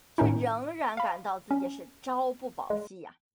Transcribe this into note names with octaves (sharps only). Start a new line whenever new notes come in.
A2 D#3 C#4 D#4 E4
F5 B5
C#4
G#3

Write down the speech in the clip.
却仍然感到自己是朝不保夕呀，